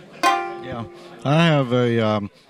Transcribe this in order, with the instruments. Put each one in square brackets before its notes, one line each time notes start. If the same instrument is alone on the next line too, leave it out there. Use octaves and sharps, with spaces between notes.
[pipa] F4 G4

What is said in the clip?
Yeah, I have a, um,